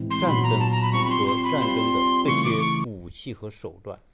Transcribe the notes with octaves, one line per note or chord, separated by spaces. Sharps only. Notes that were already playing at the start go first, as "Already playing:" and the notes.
Already playing: A2 E3 G#3 C4 E4
C6
A#2 F#3 B3 D#4 F#4 B5
A#5
A5
A#5
B5
G3 C4 F4 C#6
B5
C6
C6
B5
G3 C4 F4 C6
C#3 E3 A3 C#6
D6
C#6